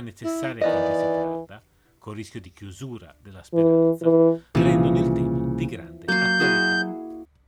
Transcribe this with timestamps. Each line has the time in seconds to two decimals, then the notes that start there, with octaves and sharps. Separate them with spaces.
0.23 E4
0.61 D#3 E3 B3 D5 D#5
3.54 E3
4.03 E3
4.55 C2 A#2 C#3 E3 F3 C4
6.08 F#3 A#3 C6 G6
6.40 E4 F#4 G#4